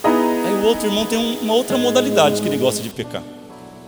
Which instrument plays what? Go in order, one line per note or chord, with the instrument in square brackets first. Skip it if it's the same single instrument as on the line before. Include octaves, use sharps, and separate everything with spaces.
[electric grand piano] B3 E4 G#4 [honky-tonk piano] D#4 D#5 A#5
[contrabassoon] G#2 [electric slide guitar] G#3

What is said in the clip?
Aí o outro irmão tem uma outra modalidade que ele gosta de pecar.